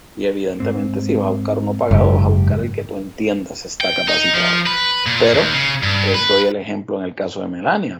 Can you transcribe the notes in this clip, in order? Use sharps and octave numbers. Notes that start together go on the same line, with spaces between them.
G#2 C4
F#1 G#2 G4
G5
D#4
F3
B4
A#2
D#2
C#3
G2
B4